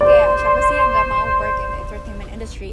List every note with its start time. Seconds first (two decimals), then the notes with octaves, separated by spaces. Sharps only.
0.01 C5 D5